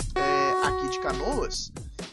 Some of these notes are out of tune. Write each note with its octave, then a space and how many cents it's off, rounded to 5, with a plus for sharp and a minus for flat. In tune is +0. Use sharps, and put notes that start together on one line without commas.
F#4 +10